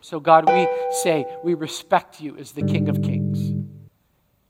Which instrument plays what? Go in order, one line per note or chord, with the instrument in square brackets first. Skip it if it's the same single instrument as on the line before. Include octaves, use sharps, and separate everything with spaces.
[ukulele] B4 G5
[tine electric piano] G#2 D3 G3